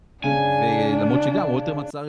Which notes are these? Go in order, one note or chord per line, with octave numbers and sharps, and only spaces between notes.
C#3 D4 G#5